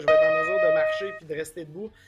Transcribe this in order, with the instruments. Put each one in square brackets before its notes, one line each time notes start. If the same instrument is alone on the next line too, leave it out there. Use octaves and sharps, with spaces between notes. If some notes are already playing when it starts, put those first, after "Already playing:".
[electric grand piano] D#5